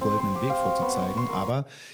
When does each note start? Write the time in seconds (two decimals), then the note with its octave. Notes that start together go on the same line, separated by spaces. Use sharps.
0.01 C4
0.19 C5
0.35 G4
0.50 F5
0.65 F#4
0.82 B3
1.02 C#6
1.17 C6
1.29 A#4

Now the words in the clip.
goldenen Weg vorzuzeigen. Aber